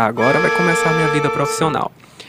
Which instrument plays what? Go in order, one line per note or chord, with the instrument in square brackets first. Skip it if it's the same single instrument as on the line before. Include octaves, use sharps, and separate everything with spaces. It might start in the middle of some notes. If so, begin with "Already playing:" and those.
[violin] A#3 [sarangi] A4 [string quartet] D6 [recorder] G#6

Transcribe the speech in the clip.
agora vai começar a minha vida profissional.